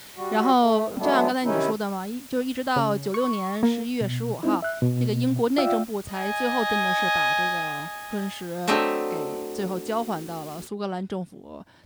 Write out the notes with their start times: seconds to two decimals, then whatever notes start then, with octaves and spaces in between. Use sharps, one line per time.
0.16 G3 F#4
0.61 A3
0.98 F#3 G#3 A3 B3 D4
1.43 C3 D#3 C#4 D#4 E4
2.76 C#3
3.14 C#6
3.63 A#3
4.01 B2
4.43 C4 D#4 E4
4.62 E5 F#6
4.82 B2
5.58 F4 D5 E5 F5 G5 E6
6.12 D#5 G#5
8.67 F#3 A3 C4 D4 D#5 E5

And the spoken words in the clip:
然后就像刚才你说的嘛，一就是一直到九六年十一月十五号，这个英国内政部才最后真的是把这个昆石给最后交还到了苏格兰政府